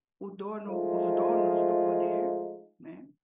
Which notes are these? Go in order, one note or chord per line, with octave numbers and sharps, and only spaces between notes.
F3 G#3 A3 D#4 F4